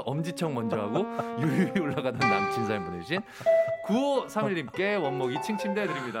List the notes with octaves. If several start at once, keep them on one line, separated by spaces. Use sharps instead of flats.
C#4
A#3
C4
G4
E5
C#4
B4
F#4
A5
C5
F4